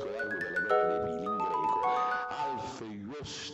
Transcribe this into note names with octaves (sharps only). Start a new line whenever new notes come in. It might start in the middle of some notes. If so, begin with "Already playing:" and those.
Already playing: G#4 C#5
F#6
G#6
A6
F#6
G#4 B4 D#5 F#5 E6
D#6
A5
B5
A5
B5
B4 F#5 C#6
D#6
F#6
A5